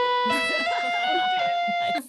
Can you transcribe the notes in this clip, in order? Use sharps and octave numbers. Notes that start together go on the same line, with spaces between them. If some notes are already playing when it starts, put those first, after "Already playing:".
Already playing: B4
E5
F5
F#5
F5